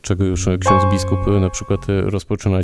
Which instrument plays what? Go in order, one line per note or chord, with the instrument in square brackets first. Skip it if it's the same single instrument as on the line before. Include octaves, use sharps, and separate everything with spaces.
[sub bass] F#2
[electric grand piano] C5 G#5 C#6
[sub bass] F1